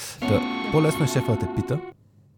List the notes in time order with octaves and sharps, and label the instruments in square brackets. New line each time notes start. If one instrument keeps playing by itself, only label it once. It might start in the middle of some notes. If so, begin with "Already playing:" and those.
[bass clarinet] A3 [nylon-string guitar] B3 C#4 [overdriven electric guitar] F4 F#4 [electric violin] C#6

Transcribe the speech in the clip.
Та, Да. По-лесно е шефа да те пита